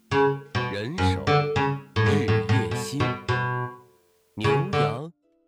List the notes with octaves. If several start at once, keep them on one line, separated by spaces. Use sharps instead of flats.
C#3
B2
F#2
D3
C#3
A2
G#2
A2
A2
B2
B2
B2
C#3
D3